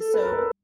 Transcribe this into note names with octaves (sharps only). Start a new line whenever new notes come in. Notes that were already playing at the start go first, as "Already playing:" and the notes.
Already playing: A4
B4
A#4
B4